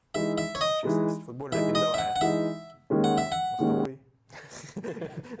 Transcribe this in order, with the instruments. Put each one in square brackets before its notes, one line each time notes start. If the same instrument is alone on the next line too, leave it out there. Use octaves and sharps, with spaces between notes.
[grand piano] E3 G#3 D#4 [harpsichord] E5
[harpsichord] E5
C#5
D#5
[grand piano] E3 G#3 D#4
[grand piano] E3 G#3 D#4 [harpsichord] E5
[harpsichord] D#5
E5
F#5
F#5
[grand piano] E3 G#3 D#4 [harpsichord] E5
[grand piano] D#2 D#3 G#3 C#4
[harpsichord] F#5
E5
F#5
[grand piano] D#2 D#3 G#3 C#4